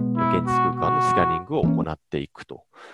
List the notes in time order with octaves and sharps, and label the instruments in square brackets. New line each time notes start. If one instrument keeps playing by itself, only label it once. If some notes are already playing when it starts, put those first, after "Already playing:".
Already playing: [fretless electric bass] B2 G#3 B3
[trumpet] E4
F#4
F#4
[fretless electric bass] E3 A#3 C#4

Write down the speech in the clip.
現実空間のスキャニングを行っていくと